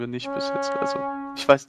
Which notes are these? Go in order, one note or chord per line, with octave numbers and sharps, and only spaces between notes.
C#4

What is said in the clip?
wir nicht bis jetzt. Also, ich weiß